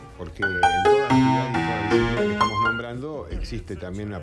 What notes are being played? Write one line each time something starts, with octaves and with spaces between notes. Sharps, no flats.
F#6
G5
G#4
C3
E2
A#2
G#3
C6
F6